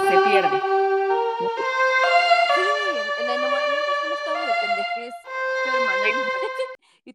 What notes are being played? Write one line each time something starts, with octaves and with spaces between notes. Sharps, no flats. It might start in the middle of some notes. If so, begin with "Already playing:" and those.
Already playing: G4
G4
A#4
C5
F5
D5
D5
F5
C5